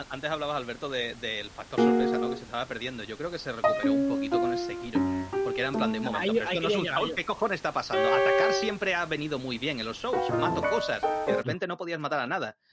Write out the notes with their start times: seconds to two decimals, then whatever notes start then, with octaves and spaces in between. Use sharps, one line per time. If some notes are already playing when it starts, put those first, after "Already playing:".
1.78 A#3 F#4 G#4
3.64 D#5
3.83 C#4
4.32 F4
4.95 F#2
5.33 G4
5.74 A3
7.93 G4 C#5
10.13 F#4 B4 F5 G5
10.29 A#2 D#4 F4
10.44 F1 E2 F3 E4 A5
10.63 D5 D#5 B5 C#6 F#6 C#7
11.03 D#4 A4 G5
11.27 G#3 C4 G#4 C5 D5